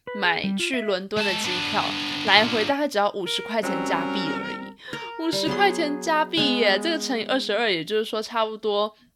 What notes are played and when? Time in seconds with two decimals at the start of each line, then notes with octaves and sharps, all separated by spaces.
0.07 B4
0.24 G#4
0.44 G3
0.59 F4
0.74 E5
1.17 G#3 A5
1.44 B3 D4
2.28 D4 F4
3.26 A#4
3.63 F#3 G3 C4 C#4 A#4 E6
4.93 A#4
5.33 G3
5.47 F#3 B3 G#4 C6
6.37 G#3 B3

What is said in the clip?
买去伦敦的机票，来回大概只要五十块钱加币而已，五十块钱加币耶，这个乘以二十二，也就是说差不多